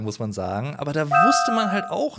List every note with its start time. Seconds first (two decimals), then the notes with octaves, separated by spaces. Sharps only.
1.11 F5 F#5 D#6 E6 G6 E7